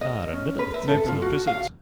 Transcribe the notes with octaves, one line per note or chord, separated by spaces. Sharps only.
D#5
C#4
B4
E5
A4
F4
F#4
F5